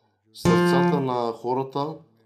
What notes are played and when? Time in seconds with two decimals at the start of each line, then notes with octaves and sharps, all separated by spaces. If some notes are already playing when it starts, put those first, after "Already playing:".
0.45 F3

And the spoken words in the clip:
сърцата на хората